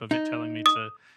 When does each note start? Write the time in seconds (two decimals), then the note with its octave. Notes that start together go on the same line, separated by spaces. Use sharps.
0.11 D#4
0.66 D#6